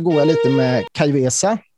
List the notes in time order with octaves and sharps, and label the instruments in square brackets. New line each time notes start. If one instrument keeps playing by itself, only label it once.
[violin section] A#4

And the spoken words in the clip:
går jag lite med Kajvesa